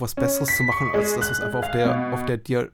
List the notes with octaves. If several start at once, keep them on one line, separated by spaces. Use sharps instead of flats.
C#4
B6
C#6
G#3
F#6
G#3
F5
B2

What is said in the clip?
was Besseres zu machen, als das, was einfach auf der, auf der,